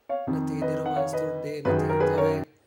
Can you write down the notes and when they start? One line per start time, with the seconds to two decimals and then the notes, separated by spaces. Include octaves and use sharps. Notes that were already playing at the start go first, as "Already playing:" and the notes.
0.09 C#5 F5
0.27 F2 D#3
0.62 B4 D#5
0.86 F#5
0.96 C#5 F5
1.13 B4 D#5
1.65 F#2 G#4 B4
1.69 D#3
1.78 G#4
1.89 A#4
2.00 G#4 B4
2.17 A#4 C#5